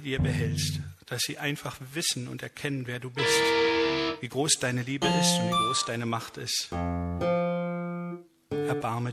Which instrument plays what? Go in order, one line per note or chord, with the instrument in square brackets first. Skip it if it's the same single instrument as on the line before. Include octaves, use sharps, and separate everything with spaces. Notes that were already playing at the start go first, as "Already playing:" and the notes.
[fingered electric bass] F#2 D3 E3 B3
[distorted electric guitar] E4 D5 [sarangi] A#4
[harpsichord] F3
D6
[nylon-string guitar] F2
F3
D3